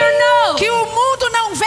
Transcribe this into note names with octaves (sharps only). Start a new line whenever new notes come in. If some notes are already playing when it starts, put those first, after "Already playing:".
D5